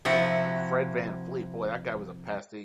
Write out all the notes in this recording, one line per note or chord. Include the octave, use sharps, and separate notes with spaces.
C3 F3 E4 F#4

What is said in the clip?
Fred VanVleet, boy, that guy was a pest.